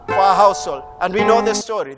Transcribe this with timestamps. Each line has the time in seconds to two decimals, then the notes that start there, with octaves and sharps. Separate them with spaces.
0.08 A4 C5 F#5
1.19 G#3 C4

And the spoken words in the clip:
for a household. And we know the story.